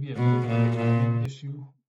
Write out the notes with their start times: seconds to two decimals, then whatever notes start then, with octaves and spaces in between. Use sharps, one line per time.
0.17 B2
0.47 A#2
0.77 A#2